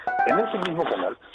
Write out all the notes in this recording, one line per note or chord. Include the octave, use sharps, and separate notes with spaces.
F#5
G5
E5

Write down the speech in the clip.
en ese mismo canal,